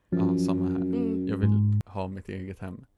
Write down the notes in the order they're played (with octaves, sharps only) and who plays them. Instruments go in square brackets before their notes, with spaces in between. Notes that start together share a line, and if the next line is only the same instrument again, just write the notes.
[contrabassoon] F#2 [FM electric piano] F3
[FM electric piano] G#2